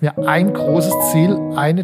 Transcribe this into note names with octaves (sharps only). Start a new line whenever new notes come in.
D#3 C#5
B3
D#5
C#5
D#3 D#5
B5
B3 G#5
D#3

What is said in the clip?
mir ein großes Ziel, eine